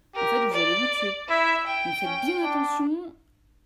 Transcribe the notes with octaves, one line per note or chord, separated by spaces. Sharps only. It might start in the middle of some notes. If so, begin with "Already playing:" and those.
G4 A#4
D5
E4 E5
G5
C#4
D4